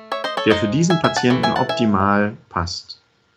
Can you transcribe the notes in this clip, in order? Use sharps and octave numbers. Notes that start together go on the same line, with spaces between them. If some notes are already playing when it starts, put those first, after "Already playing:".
Already playing: A3
C#5 E5
C5 D#5
A4 C#5
G#3 D#4 C5 D#5
E5 G#5
E5 G#5
F#5 A5
E3 A3
E5 G#5
F#5 A5
E5 G#5